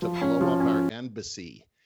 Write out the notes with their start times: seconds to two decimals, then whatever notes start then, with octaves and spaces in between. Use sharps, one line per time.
0.02 F3
0.21 C#4
0.41 F3
0.60 C#4